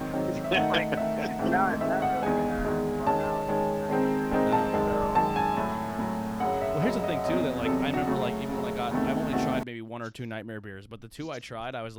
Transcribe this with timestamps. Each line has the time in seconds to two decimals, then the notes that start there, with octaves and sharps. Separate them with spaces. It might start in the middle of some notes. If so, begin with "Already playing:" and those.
Already playing: G#2 D#3 F#3 C4
0.13 G#2 D#3 F#3 C4
0.44 E5
0.55 D#3 A3 D#4 F#5
0.97 D#3 A3 D#4 E5
1.39 G#2 D#3 A3 C4
1.81 G#2 D#3 A3 C4 E5
2.02 F#5
2.22 E2 D#3 G#3 G#5
2.65 E2 D#3 G#3
3.06 D#3 G#3 C#4 A5
3.48 D#3 G#3 C#4
3.89 D#3 G#3 C4 D#4
4.31 D#3 G#3 C4 D#4
4.52 A5
4.73 F#2 D#3 G#3
5.15 F#2 D#3 G#3 A5
5.36 G#5
5.57 A2 F#3 A3
5.99 A2 F#3 A3
6.40 F#2 C#3 F#3 F#5
6.61 E5
6.82 F#2 C#3 F#3 D#5
7.03 D#5
7.24 E2 C3 F#3 D#5
7.65 E2 C3 F#3 A4
7.94 F#4
8.07 C#3 F#3 A3 F#4
8.49 C#3 F#3 A3
8.91 E2 C3 D#3 A3
9.33 E2 C3 D#3 A3 F#4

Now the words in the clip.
it's like not not really gonna run out anytime soon. No. So Well, here's the thing too that like I remember like even when I got I've only tried maybe one or two nightmare beers, but the two I tried I was